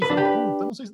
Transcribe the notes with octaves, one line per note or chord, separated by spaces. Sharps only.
B4
D4
G4
B4